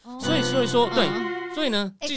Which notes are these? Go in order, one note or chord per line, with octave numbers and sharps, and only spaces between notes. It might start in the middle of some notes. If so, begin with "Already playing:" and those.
G2 C3 F3 B3 F#6
F4 F#4 C6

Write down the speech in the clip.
所以所以说，对，嗯所以呢，